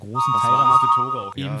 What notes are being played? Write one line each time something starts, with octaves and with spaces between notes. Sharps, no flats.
A#5 C#6 D#6